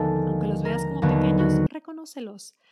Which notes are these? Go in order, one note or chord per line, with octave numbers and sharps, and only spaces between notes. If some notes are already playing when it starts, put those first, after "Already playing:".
Already playing: D#2 D3 F3 G#3 B3 A4
A#4
D#2 D3 F#3 B3
F#4